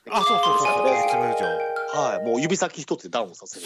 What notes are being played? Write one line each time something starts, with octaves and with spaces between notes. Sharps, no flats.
G#4
D6
F5
G#4 C6
D5
G#5
G#4
G5
F5
G5
A#4 G#5
D#5
A#4 G6
G5
A#4 F6
D#5
A#4
G5